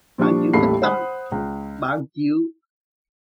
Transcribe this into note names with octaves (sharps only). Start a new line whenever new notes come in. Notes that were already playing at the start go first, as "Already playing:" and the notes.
A#2 F3 G3 D4 C#6
A1 D#2 G3 A3 B5 C7
C5 F#5 B5 D#6 F#6
C#2